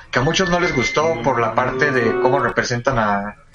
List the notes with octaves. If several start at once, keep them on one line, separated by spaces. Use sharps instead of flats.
A6
C7
A#2
C3
F#4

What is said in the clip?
Que a muchos no les gustó por la parte de cómo representan a